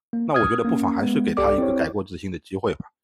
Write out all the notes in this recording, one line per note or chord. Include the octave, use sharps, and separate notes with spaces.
A#3
D#6 F6 G#6
A#3 C#4
G#3 B3
C2 G4 A4 D5 D6
C4 E4 C#5